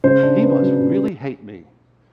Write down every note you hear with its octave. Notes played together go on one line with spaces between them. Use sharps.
C#3 C5
D4
B3
F#3
C#3